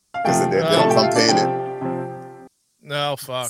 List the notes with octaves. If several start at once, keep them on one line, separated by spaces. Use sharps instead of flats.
F5
C3 F3 A3 G4 G5
C3 F3 A3 A4 A5
G4 G5
E5
F4 F5
D4 D5
C3 F3 C4 G4 G5
C3 F3 C4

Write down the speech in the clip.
because they, they, they Oh. don't come painted. No fuck.